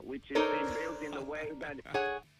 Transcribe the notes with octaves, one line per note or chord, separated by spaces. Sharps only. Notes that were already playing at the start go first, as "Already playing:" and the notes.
D4 D#4 A4 A#4 C5 C#5
G#4 C#5 F#5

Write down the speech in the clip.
which has been built in the way that